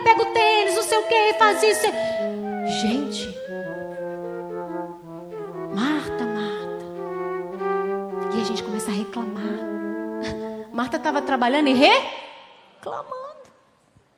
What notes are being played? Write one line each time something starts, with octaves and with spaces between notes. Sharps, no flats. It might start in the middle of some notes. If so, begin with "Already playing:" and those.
Already playing: F4
G5
F5
F5
E5
D#5
E5
D#5
E5
C4 D#5
E5
B3 D#5
A#3 E5
G#3
G5
F#5
F5
F#5
A4
A#4
B4
C5
F#3 C#5
E3
F3
C#5
F3 C5
A#4
A4
E4
E3
F3
A4
E3 G#4
F3 G4
E3 F#4
G4
E3
G4
G#4
F3
G4
F#4
G3 F#4
F#3 G4
G3
F#3 G4
A#4
A4
G#4
G4
G3 F#4
A3
G#3 E4
F4
A3 E4
G#3
G#3
A3
A#3
B3
G4
C4 F#4
C4 F#4
A#3 G4
B3 G#4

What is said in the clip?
pega o tênis, não sei o quê, faz isso. Gente, Marta, Marta. E a gente começa a reclamar. Marta estava trabalhando e reclamando.